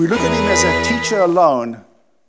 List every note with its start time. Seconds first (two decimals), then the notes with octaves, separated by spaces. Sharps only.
0.12 E2 E3 G#4 A#4 B4
0.48 B6